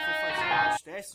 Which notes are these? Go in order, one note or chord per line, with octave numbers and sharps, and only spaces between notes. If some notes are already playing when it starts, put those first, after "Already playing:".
Already playing: D#4 F5 G#5
F#4
F4 A#5
D#4 G#5